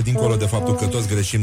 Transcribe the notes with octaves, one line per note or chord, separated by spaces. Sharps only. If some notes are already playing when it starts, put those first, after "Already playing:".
A3
B3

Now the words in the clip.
dincolo de faptul că toți greșim,